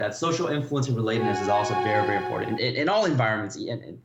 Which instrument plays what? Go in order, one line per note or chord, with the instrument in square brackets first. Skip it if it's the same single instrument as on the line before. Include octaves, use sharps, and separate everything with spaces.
[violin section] F#4 G#5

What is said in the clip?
That social influence and relatedness is also very, very important in, in all environments, and,